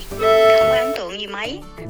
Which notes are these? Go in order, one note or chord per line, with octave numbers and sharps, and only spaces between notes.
A4 E5